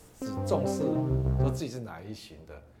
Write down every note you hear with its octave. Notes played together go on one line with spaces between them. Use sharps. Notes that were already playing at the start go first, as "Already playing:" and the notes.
C4
G2
G3
C4
D#3
C3
C2
C2
C3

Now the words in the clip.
只重视说自己是哪一型的，